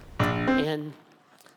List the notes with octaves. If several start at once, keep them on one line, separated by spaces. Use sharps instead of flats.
A#1 D4
C4